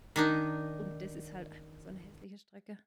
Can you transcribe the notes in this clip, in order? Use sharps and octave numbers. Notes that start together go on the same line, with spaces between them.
D#3 D4 D#4